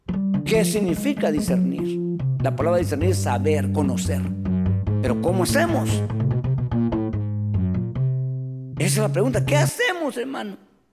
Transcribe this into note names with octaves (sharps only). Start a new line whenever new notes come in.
F#3
G3
D3
F#3
F3
G3
G3
G#3
G#3
G#3
F#3
F3
C3
B2
A2
G2
G2
F#2
F#2
G2
F#2
G2
G#2
A2
A#2
A2
A2
G#2
A2
C3
B2
C3
B2
A#2
A2
G#2
F#2
A#2
C3
C#3
C3
C#3